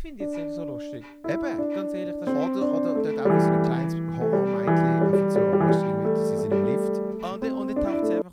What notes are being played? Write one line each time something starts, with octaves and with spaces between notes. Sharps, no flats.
D4
E4
D4
C4
D4
A3
G3
E3
A3
G3
E3
G3
G3
G3
G3
E3
G3
A3
A3
G3
A3
C4
D4
E4
D4
A3